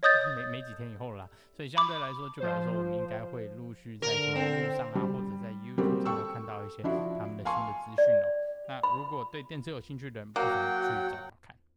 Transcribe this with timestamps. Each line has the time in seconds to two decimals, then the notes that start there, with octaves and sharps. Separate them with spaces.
0.03 C#5 D#5 D#6 G6 A6
1.77 B5 D6
2.40 F3 C5
4.02 D3 A#4
4.35 C4
4.95 G3
5.78 G3 A#3 C4 F#4 G4
6.05 A4 G5 C#6 E6
6.84 F3 D4 E4 F#4
7.45 F5 G#5 A5 C6 C#6
7.98 D5
8.83 B5
10.36 F#3 A#3 F#4 F#5 G5